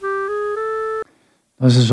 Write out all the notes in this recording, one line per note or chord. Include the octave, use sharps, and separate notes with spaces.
G4
G#4
A4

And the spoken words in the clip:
Entonces